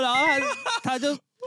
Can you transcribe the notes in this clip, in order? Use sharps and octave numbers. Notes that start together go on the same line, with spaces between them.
C7
B6
D#7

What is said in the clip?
然后他他就，